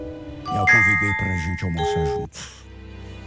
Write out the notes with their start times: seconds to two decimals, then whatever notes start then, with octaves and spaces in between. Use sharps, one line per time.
0.46 F#5 D6
0.67 A5 D#6 G#6 A#6 C7
1.08 A5
1.77 G#4 G5 A5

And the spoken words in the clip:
e a convidei para a gente almoçar juntos.